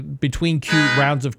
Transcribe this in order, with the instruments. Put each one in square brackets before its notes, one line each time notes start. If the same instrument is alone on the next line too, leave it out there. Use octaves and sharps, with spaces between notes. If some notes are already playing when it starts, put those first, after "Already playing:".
[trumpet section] G#3 D#4 G#4 B4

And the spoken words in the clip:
between Q rounds of